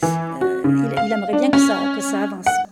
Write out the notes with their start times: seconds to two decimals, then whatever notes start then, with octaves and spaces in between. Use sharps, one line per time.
0.03 E3
0.41 F#4
0.64 C#3
0.97 F5
1.33 D4
1.53 C#4
2.46 F#5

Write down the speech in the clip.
il, aimerait bien que ça, que ça avance.